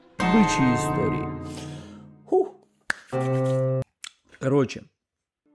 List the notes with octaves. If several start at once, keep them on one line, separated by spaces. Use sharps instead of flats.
F2 B2 D3 G#3 D#4 C5 F#5 A5
C3